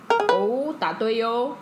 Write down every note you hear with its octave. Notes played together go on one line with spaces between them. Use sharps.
A#4
G#4
B4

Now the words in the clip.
哦，答对哟。